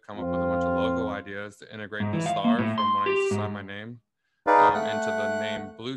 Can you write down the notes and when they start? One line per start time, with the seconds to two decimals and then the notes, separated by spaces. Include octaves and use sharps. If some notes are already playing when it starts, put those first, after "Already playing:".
0.16 F2 C4 F4
2.00 G#2
2.13 E3
2.26 F5
2.45 A#3
2.59 A2
2.78 C6
3.06 G4
3.31 G#2
4.47 D#4 G#4 B4 D5 F5
4.74 A3 F#5 F#6